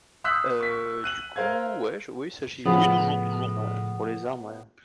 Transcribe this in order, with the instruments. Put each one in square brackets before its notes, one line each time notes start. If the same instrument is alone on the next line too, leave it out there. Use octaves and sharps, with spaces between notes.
[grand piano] C6 D#6 E6 F#6 G6 B6
C#6 B6
F#6 D#7 F#7
A#4 C5 F5 G#6
[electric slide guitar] A2 [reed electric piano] C#3 F3 G#4 [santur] B3